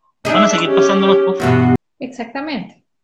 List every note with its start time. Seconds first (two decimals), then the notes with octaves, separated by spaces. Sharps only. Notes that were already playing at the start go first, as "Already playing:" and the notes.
0.25 D4 D#4 G#4 E5
0.67 C#4 G4
1.40 E2 G2 B2 F#4